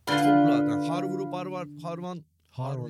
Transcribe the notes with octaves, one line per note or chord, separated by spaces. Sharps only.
D3 F4 B4 F#5 C6